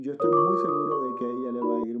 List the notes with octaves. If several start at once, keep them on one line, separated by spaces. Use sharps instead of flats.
F4 A#4 C#5 D#6
D6
C#6
D#6
D6
G4 B4 D5 C#6
D#4 F#4 A#4 D5 B5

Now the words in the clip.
yo estoy muy seguro de que a ella le va a ir